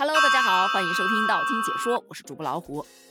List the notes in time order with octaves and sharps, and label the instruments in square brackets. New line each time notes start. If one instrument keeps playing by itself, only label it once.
[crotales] C#6 D#6 E6 G6 E7 F#7